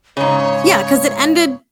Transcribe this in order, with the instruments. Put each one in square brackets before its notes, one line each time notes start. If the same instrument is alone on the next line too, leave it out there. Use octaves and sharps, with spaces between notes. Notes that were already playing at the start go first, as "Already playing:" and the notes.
[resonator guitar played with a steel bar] G#2 C#3 [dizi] C#5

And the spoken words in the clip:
Yeah, because it ended